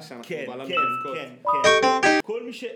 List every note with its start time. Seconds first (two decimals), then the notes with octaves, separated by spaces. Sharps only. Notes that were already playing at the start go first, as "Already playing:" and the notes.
0.73 E6 E7 F#7
1.45 D5 B5 D#6
1.64 G4 A4 D#5 G5 C#6
1.83 C4
2.03 D#4 G4 G6 G#6 B6